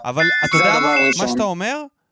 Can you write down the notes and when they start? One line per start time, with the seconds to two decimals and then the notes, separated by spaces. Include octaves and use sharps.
0.19 F#6 A6 C7
0.51 C#6 E6 C#7
0.93 C7 E7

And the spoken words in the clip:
אבל אתה יודע מה? מה שאתה אומר,